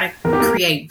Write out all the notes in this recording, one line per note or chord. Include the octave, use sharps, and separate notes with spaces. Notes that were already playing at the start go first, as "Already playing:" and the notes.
E2 A#4
G4
A#3 A#4